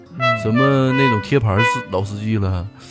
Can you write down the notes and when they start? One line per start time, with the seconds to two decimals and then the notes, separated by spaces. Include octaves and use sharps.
0.21 E5
0.55 D5
0.90 B4
1.58 B4